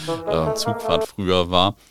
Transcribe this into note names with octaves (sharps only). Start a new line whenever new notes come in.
E3
G#3
A3
A#3
A3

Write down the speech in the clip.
äh, Zugfahrt früher war.